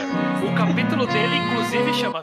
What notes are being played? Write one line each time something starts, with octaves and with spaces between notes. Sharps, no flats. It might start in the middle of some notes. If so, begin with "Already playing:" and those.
Already playing: C#4
D#3 F#3 B3
C#3 F3 A#3
A#2 G#3 B3
C#3 F3 A#3 F4
A#2 G#3 B3
C#3 G#3 B3 B4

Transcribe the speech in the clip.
O capítulo dele, inclusive, chama